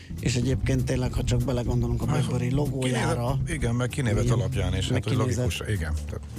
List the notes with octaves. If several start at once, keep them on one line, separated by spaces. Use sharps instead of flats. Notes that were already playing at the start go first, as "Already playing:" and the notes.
E2
F2
F2
G2
B2
C3
F2
A2
B2
A2
C3
D3
D3
C3
B2
D3
E3
C3
D3
C3
E3
E3
D3
D3
C3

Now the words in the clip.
és egyébként tényleg, ha csak belegondolunk a Blackberry logójára, Kinévet, igen, meg kinévet Igen. alapján, és hát, hogy logikus, igen.